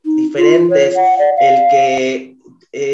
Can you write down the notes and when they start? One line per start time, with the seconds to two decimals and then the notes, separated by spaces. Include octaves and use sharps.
0.05 D#4
0.37 F4
0.70 C#5
0.96 F#5
1.19 D5
1.37 F5